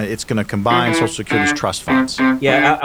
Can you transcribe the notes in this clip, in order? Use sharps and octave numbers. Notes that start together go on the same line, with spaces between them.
F3
E3
D3
C3
C3
D3